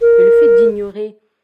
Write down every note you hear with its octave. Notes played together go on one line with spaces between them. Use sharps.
A#4